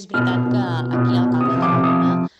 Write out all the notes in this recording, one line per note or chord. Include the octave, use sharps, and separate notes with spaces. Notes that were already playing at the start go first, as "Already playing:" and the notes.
B2 F6
B2
B2
B2
B2
B2
B2
B2
C3 D#6
F3
D6
C3
D#6
F3
C3